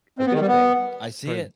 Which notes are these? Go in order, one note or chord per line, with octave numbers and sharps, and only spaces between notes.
C4
B3
D#3
G3
B3